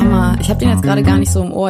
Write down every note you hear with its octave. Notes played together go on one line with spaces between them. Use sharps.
A#1 A#3
F1
F#2
C#3
F2 G#2 A3 C#4
F2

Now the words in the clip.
Hammer. Ich habe den jetzt gerade gar nicht so im Ohr.